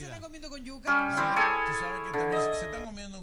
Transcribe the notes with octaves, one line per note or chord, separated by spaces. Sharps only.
G3 C#4
C4 E4 G4
G#4 A4 C#5 G#5
D3
D#5 E5